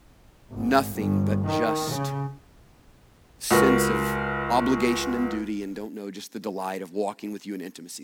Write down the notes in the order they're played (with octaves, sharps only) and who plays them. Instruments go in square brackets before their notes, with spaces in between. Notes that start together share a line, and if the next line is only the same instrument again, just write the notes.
[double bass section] G#1
G1
D#3
C#3
[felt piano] C#2 F#4 A#4 B4 F6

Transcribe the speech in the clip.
nothing but just sense of obligation and duty and don't know just the delight of walking with you in intimacy.